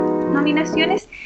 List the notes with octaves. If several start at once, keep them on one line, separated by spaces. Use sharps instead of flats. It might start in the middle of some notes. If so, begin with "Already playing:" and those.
Already playing: F3 G#3 B3 D#4 F#4
F3
G#3 B3 D#4 F#4